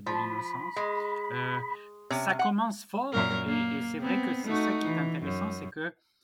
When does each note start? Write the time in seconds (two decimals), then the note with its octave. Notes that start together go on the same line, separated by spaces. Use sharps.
0.06 F3 B5
0.76 G#3
2.10 C3 C#4
2.39 F#5
3.13 F#2 A#2 A#4
3.47 A#3
4.00 B3 C4
4.45 A3 D#4 F#4
4.86 E3
5.24 F#2